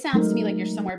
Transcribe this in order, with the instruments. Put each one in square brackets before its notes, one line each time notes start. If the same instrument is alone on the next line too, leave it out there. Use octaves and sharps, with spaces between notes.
[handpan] F#3 G#3 A3 D#4 A#4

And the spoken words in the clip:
sounds to me like you're somewhere